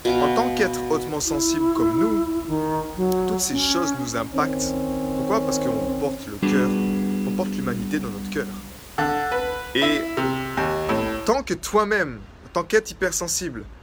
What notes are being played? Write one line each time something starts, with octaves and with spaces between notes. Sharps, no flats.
B2 F5 G5
E4
D#3
F#3
C#4
D#3 C4 C#4
G3 B3 D4 F#4 G#4
D3
B4
E4
C3
D#2
A2